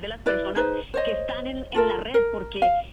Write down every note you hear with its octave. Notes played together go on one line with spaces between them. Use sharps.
E4 B4 D5
D#4 G#4 B4 C5
C5 C#5 D#5
F4 A4 A#4
A#4
F5